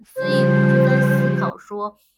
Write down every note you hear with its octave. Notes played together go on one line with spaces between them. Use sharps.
C#3 F3 G3 C5